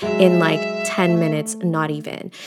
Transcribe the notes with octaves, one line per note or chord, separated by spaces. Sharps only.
F#3 G#3 E5
A3